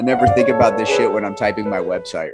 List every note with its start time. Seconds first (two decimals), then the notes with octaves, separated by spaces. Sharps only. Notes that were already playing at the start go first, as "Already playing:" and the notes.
Already playing: F5
0.12 F#5
0.19 F5
0.27 D5
0.39 C#5
0.50 A4
0.62 B4
0.70 A4
0.87 G#4
0.91 B4
0.96 A4
1.65 B4